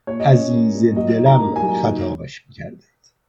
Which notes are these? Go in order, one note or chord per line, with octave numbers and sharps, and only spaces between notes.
A#2 C#5
D#5
C#4 C#5
A#3
A#2
F#3 D#5
D#4
A#5
A#3
G#5
F#3
D#4